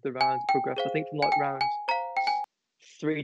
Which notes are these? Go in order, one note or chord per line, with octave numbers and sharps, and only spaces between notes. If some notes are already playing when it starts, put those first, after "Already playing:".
G#5
G5
G#4 C5 F5
G#5
G5
G#5
C5 F5 A#5
G5
G#5